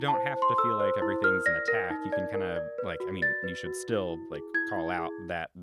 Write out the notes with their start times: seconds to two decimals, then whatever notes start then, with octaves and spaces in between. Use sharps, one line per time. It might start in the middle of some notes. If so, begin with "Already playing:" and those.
Already playing: E4
0.08 A5
0.14 C5
0.36 C5
0.42 C6
0.58 A4 E6
0.80 C5
1.02 E4
1.24 A#4 F6
1.46 D5 A#6
1.68 A#4 A#6
1.90 D#4
2.12 D5
2.34 A#4
2.56 D5
2.78 B4
3.00 F#4
3.22 D5 A6
3.44 B4
3.66 F#4
3.88 E4
4.10 E4
4.33 G#4
4.54 E4 G#6
4.76 E4
4.98 G#4